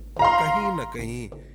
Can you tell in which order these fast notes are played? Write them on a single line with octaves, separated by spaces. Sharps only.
A#5 F5 C6